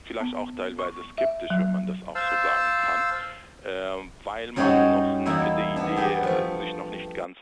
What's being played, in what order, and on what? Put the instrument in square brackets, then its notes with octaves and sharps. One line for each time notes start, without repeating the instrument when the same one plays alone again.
[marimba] B3
C#6
E5
F#3
[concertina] C5 F5 A5 E6
[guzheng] F#2 F#3 G3 D#4 G#4 C#5
E2 A#3 D#4 E4 A#4 B5
B3 D4
B3 G4 G#4 D5
F3 A3